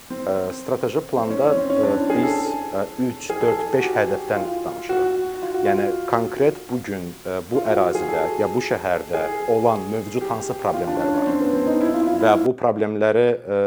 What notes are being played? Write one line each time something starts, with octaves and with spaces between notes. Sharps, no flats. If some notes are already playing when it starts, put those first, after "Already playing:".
C4
C4
C#4
C#4
C4
C#4
D4
E4
G#4
A4
G#4
A4
G#4
F#4
G4
F4
F#4
F4
F#4
F4
F4
F#4
G#4
A4
G#4
G4
F4
D4
C#4
D4
C#4
C4
B3
C4
D#4
E4
F4
F4
E4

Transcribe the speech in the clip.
strateji planda biz 3, 4, 5 hədəfdən danışırıq. Yəni konkret bu gün bu ərazidə ya bu şəhərdə olan mövcud hansı problemlər var və bu problemləri